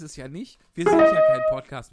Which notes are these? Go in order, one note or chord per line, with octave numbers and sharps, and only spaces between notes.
G#4
E4
D#5